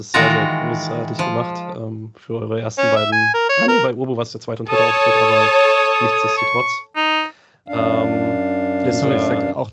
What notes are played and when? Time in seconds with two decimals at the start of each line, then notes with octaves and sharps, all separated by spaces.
0.14 D#3 E3 G#3 F4 F#4 A#5
1.19 F3
2.79 C#4
2.96 E5
3.12 G#5
3.34 A#4
3.49 C#5
3.68 A#4
4.69 A4 C#5 D#6
6.38 C#6
6.96 D#4
7.68 F#2 D4 F5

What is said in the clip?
das sehr, sehr großartig gemacht ähm, für eure ersten beiden. Ah, nee, bei Ubu war es der zweite und dritte Auftritt, aber nichtsdestotrotz. Ähm, ja, sorry, ich sag auch